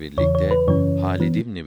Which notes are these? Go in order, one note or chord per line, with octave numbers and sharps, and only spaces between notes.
E2 C#3 E3 C#5
C#5
B4
F#2 C#3 E3 C#4 C#5
E3 B3